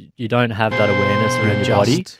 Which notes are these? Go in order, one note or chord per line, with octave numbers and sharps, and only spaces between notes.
B2 G#4 C5 C6